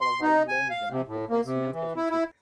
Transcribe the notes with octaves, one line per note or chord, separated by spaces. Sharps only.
C6
D#4
G#5
F5
C3
A2
A#3
C3
E3
E4
E4